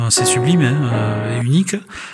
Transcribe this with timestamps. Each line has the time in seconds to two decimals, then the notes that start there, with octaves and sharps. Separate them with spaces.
0.17 G#1 G#2 F#3 C#4 F4 F#4
0.91 F2 C#3 G#3 D#4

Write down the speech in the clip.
assez sublime hein, euh, et unique.